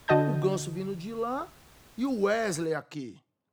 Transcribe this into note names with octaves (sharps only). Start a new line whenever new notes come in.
D3 F#4 D#5 A5 G6